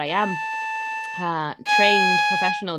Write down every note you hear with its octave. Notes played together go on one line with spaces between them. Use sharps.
A5
G#5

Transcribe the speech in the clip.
i am uh trained professional